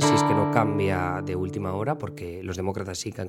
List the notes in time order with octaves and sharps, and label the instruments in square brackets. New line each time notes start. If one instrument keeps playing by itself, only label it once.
[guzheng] D3 E4 A4 A#4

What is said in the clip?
si es que no cambia de última hora porque los demócratas demócratas sí que han